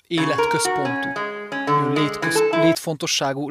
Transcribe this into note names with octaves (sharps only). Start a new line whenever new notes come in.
C#3
A#4
F#4
C#4
G#3
C#4
D3
G#3
E3
A4
E4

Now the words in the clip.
életközpontú, ő létköz, létfontosságú,